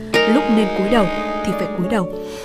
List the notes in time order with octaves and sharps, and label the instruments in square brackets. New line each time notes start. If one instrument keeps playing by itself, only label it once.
[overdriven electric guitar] G#3 G#4 [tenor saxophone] D#4 [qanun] A#4 A#5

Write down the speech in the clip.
lúc nên cúi đầu thì phải cúi đầu.